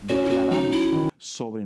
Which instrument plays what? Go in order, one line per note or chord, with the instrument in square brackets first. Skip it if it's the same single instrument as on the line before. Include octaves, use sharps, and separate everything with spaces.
[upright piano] C#4 [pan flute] F#4
[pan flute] E4
F#4
[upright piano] F#3 [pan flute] D#4
[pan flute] E4
[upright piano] D#3